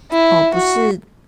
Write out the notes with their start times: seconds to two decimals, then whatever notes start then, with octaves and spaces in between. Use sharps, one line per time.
0.11 E4
0.55 F#4